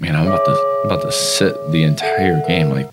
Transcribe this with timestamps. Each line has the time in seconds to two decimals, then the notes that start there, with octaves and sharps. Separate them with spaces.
0.24 G#4 C#5 E5 D6
2.00 A4 E5 F#5
2.44 A#4